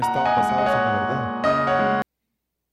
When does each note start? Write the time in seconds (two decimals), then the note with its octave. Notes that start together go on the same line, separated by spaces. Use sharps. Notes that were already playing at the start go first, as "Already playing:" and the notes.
0.02 A#2 F#5 A#5
0.16 F#5
0.25 D#5 G#5
0.38 G#3
0.49 F#5
0.58 D#5
0.66 C#5 F#5
0.73 A#2
1.09 A#2
1.43 C#3 D#5
1.67 C#5 F#5
1.79 G#3